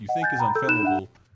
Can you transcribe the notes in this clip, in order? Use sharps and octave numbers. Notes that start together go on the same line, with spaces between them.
D#5 F#5
G#5 F#6 G6 A6
G5 A#5 B5
A4 E6 G6
D#4 B5 F#6 E7
D4 E5 F#5